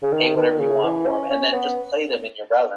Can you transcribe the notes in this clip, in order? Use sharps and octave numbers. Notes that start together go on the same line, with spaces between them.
C#3
D#3
D#3
C#3
E3
C#4
C#4
B3